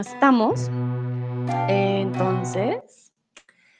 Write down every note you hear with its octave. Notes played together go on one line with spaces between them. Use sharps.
B3
B2
D4 F5 G5
C3 F#4